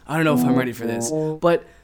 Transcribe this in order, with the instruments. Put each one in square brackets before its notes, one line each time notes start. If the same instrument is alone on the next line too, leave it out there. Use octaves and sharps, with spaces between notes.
[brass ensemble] B2 E3 B3
A#2
D#3